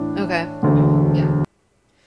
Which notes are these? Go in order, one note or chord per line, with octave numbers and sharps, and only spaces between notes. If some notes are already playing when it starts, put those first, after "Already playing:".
Already playing: A2 E3 D4
E1 D2 D3